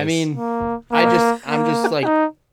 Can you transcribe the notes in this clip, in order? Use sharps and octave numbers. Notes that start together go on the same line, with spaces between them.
A#3
A#3
A#3
D#4